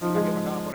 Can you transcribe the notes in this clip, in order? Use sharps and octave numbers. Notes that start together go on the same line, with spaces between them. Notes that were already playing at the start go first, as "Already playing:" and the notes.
Already playing: F3 D#4
G#3